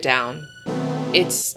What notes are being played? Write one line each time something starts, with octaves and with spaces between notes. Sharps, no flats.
F#6
B2 D#3 F#3 A3 B3 C4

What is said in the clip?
down it's